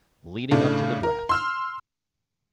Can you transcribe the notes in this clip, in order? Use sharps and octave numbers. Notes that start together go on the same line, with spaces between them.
A2 C#3 A3 D4
A#4
C6 E6 F6